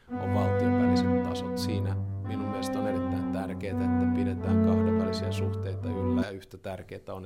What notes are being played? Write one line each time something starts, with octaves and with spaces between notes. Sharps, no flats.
G2 B3
F#2
G2
G2 C4
F#2
F#2 B3
F#2 A3
G2
F#2 B3